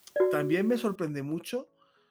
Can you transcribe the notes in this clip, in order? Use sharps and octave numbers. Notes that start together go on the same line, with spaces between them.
F#4 D5